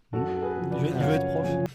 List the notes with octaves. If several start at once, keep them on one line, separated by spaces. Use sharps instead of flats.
F#2 F#4 A4
A4
G#4 B4
C#3 F3
B4 D5
F#5
F#2 C#5 F5
C#3 F3 G#5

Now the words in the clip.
Il veut, il Euh, veut être prof.